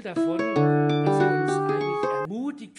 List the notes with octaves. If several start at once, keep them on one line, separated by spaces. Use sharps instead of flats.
E4
C#5
D3
D6
G3
F#4
G4
G#4
C#6
C5